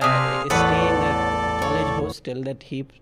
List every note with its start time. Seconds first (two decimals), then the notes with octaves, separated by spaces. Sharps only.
0.01 C3 D4 F5 G#5 D#6 F6 A#6 B6
0.50 A1 E2 A4 B4 C#5 D5 F#5
1.62 C#5